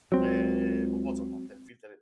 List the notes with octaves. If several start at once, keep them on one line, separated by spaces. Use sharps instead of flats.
C#2 F#3 C4